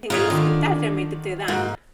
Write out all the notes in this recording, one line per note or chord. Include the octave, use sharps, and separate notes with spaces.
G#2 F4 C#5 F5 D#6 G#6
D3 D#3 D4 F4
G#2 A#3 F#4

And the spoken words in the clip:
En el hospital realmente te dan